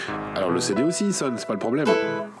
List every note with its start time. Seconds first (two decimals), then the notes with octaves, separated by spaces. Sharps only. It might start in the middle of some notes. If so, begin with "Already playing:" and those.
0.08 G#1 G#2
0.48 B2 E3
0.73 B4 E5
1.85 E4 A4 B4
2.02 G#3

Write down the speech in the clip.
Alors le CD aussi, il sonne, c'est pas le problème.